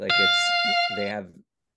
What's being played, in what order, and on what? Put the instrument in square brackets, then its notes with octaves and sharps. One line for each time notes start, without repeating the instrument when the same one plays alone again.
[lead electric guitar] F5